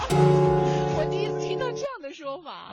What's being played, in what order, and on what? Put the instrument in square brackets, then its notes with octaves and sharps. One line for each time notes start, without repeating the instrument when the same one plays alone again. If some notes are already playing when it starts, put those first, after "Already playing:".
[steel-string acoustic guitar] D3 F3 F#3 F#4 G#4